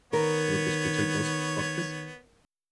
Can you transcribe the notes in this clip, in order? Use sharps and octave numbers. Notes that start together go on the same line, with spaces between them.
D#3 B3 A#4 C#5